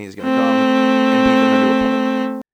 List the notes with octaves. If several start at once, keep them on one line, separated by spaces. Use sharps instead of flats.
A3 C4